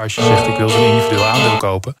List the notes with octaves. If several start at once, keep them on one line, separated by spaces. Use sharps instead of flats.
A#1 A2 A3
C#4
A3 A#3 E4 G4
D4 C5
A2 G#3 E4 C5 F5 C#6